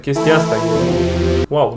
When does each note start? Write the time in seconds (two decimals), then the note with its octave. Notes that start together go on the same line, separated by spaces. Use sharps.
0.15 E3 A3 E4
0.73 E2 C3 F3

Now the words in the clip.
chestia asta? E wow,